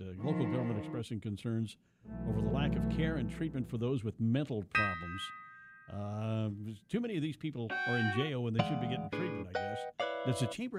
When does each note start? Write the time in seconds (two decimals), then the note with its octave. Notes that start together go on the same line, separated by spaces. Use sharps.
0.18 D#3 F3
2.05 B1 B2 E3 F#3 A3
4.75 D#6 G6 A#6 B6 D#7 E7
7.71 F#4 G5
8.59 D2 E3 G#3 D5 F5 F#5
9.13 A2 D4 G#4 B4
9.55 B4 D#5 F#5 G5
10.00 E4 B4 C#5 D5 F5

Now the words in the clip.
Uh, local government expressing concerns over the lack of care and treatment for those with mental problems. Uh, too many of these people are in jail when they should be getting treatment, I guess. Does the chamber